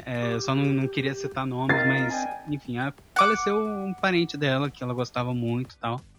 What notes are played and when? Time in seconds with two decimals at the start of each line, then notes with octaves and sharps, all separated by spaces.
0.23 G4
1.69 C4 D#4 F4 A#4 D#5 A6 C7
2.10 D4 G5 G#5
3.16 F#5 D6